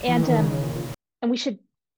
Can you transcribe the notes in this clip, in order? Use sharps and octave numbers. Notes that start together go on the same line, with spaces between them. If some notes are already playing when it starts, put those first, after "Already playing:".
E3
D#3
C#3
A#2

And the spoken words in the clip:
And um, and we should